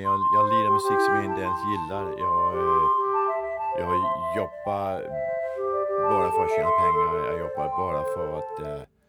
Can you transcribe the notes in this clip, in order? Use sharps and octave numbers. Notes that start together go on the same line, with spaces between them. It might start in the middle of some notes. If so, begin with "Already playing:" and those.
C6
C6
C5
C6
G4
G4
E4
E4
A5
C6
C6
A5
G4
D5
C6
D5
G4
C6
G4
G4
A5
E5
E5
A5
C5
C6
E5
E5
D5
D5
G5
G5
C5
E5
C5
C5
G4
D5
G4
A5
A4
A4
E5
C6
A4
A4
A4
D5
C5
G5
C6
C5
A4
C5
A5
A4
E5